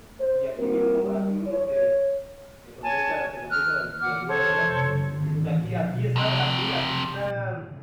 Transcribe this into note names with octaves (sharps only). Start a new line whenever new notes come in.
C5
G3 A#3 C4 F#4 A#4
G3
C#5
C#5 G#5 A5
F6 F#6
F#5 D6 F6
A4 C5 C#5
F2 C3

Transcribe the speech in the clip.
y aquí mismo, aquí mismo te, te contesta, te contesta las, las, dudas, ¿verdad? Pues aquí, aquí está, aquí, aquí está,